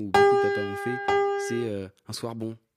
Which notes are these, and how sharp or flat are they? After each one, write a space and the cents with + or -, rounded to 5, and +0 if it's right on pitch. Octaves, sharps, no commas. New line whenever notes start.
G4 +35
G4 +35